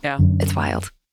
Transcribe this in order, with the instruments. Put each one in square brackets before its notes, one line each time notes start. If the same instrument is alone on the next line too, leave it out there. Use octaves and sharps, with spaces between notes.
[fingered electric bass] F#2 D3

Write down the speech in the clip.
Yeah, it's wild.